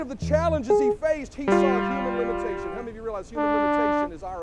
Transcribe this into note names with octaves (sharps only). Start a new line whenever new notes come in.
E2
G#4
G3 F4
D4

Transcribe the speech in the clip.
of the challenges he faced, he saw human limitation. How many of you realize human limitation is our